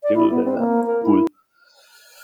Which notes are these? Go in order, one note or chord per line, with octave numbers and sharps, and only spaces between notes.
D5
E4
B3
C4
A#3
A#4
E4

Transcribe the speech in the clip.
Det vil være bud.